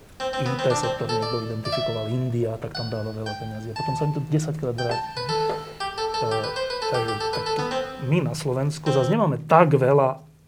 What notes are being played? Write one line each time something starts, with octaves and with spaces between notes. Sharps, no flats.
C4
C4
B3
C4
D4
C4
A4
D5
D5
E5
F#5
G5
A5
G5
A5
B4
A4
G4
A4
A4
G4
B4
C5
B4
A4
G4
G4
A4
B4
A4
B3
C4
C4